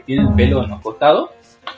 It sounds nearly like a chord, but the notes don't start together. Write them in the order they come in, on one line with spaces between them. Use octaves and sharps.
G#3 G2 E2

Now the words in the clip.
tienen pelo en los costados.